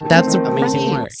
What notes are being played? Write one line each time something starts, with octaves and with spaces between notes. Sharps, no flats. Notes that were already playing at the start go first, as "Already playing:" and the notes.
Already playing: D#3 A5
A3 C4
D#3
A3